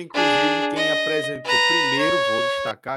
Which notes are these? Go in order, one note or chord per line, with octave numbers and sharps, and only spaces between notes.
D4 G#4
D#5
B4 A#5
C#5